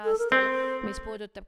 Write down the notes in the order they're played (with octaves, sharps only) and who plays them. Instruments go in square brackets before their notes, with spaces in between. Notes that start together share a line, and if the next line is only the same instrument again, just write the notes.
[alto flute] A4
A#4
[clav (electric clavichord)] C4 [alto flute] C5